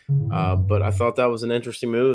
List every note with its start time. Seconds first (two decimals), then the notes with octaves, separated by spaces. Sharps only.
0.08 C#3
0.20 A2
0.32 E3
0.44 G2
0.55 G2